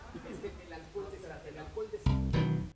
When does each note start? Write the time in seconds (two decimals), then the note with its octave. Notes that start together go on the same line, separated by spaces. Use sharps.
2.06 C2
2.33 E1 D#3 E3 F#3